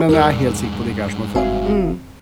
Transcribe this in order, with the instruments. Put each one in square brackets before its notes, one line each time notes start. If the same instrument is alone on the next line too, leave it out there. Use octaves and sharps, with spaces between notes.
[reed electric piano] E2 [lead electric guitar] G2 G#3 [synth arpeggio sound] A#4 D5 E6
[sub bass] F#1 [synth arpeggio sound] C4 G#5 [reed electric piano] F#4 E5 F5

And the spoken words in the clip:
men jeg er helt sikker på at det ikke er som å føde.